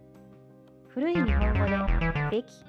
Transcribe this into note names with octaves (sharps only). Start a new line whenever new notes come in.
F3
C#2
B1
F#2
G3
E1
E3
D3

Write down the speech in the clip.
古い日本語でべき